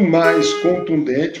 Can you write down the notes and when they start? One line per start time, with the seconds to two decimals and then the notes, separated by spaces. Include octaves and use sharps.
0.24 G#4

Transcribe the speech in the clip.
mais contundente